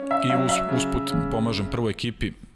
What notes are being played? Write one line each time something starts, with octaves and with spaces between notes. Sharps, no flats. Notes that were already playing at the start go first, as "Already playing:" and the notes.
Already playing: C#4
E5
F#3 E5
E5
C#3
C#3